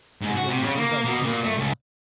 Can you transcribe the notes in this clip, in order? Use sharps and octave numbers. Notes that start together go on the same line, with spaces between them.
G#2
F#4
C3
C#3
A#3
B2
A#2
A3
C#2